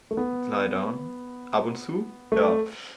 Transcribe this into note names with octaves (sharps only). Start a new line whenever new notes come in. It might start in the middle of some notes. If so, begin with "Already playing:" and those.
A3
B3
A3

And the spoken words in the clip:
Leider. Ab und zu, ja.